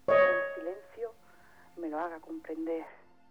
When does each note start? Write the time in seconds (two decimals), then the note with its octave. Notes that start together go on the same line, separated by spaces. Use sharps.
0.08 C#5 D#5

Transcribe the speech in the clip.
o el silencio me lo haga comprender